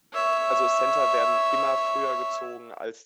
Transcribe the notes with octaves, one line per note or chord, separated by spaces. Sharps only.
C#5 E5